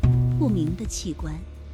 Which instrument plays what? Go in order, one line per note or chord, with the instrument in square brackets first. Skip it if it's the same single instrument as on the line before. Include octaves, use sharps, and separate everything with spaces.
[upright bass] B2